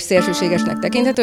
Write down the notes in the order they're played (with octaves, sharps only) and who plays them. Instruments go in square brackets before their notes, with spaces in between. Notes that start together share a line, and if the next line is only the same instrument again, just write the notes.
[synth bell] A3 [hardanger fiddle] D4
[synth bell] A3
C5